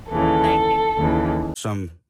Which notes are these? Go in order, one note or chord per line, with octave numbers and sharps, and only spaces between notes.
D#2 C#3 E3 A4
D#2 C#3 E3